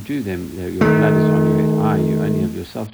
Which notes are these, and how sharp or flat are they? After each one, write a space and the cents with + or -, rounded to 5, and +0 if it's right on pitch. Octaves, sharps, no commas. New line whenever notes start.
D#3 +0 A3 -40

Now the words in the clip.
do them, your blood is on your head. I, you only have yourself